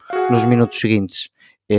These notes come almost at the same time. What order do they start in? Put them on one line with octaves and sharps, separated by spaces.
F5 F#4 G#4 F#5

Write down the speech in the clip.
nos minutos seguintes.